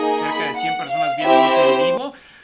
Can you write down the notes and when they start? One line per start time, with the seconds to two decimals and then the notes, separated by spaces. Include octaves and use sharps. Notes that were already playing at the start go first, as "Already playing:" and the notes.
Already playing: A#3 D#4 G#4
0.25 B5
0.57 F#5
0.90 F5
1.22 C4 E4 G4 E5
1.55 C5